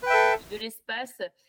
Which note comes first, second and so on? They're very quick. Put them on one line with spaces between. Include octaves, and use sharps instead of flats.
B4 G5 E5 A4